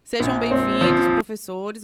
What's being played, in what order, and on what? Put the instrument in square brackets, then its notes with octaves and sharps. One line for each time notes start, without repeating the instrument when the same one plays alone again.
[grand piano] A#1
C4
F3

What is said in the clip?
Sejam bem-vindos, professores.